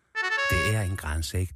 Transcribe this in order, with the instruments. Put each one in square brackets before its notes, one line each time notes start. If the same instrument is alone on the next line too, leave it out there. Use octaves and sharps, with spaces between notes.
[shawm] A4
F#4
A4
C#5